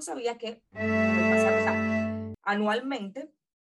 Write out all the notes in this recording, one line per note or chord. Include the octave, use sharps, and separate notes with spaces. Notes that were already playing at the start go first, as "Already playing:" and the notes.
G2 A3 E5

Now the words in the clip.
sabía que con el pasar, o sea, anualmente,